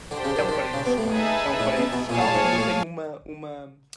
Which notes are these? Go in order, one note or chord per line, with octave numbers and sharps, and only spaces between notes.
D3 D4 G4 C5
C#3
D#3
D#3
C#3
B2
A2
D#4 G#4 B4 E5 A5
A2
B2
B2
A#2 G#4 C#5 F5 A5
A2
G#2
A#2
A2